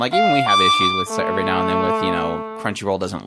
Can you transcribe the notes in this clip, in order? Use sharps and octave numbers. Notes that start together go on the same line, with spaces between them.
F5
D6
A3